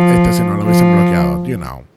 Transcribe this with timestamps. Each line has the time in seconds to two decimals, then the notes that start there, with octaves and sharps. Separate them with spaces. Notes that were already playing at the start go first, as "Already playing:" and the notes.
Already playing: F3
0.65 F3